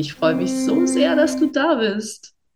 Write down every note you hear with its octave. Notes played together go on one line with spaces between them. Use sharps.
C4